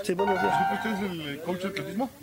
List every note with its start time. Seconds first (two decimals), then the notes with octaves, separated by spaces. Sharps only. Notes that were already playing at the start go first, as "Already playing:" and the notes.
0.19 A#5
0.27 F#5
0.36 F5
0.44 A#5
0.52 G5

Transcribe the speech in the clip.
Sí, buenos días. Disculpe, ¿usted es el coach de atletismo?